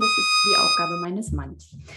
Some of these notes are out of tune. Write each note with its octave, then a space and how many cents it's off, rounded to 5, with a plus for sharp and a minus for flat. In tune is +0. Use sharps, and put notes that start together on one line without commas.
D#6 +5